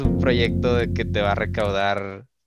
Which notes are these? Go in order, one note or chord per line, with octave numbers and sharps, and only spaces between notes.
F#1 F2 A#3 C4